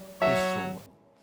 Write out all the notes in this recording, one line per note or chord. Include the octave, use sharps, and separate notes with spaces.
F#3 C#5 E5